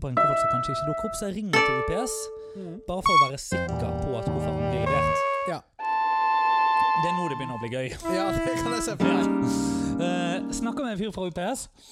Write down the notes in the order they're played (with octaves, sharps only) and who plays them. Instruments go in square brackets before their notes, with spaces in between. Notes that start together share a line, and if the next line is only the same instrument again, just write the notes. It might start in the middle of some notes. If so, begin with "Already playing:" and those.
[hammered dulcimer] E5
[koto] A4 D5
[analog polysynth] C#6
[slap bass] F2 [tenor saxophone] C5
[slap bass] E2 G2 A#2 [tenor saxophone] G3
[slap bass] D#2 G#2
[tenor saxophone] C#5
[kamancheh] A5 C6
[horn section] E4
[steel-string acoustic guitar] G3 G#3 A#3 C#4 D#4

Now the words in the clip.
på en koffert som kanskje ikke dukker opp, så jeg ringer til UPS. Bare for å være sikker på at kofferten blir levert. Ja. Det er nå det begynner å bli gøy. ja, det kan jeg se for Ja. meg. Uh, snakker med en fyr fra UPS.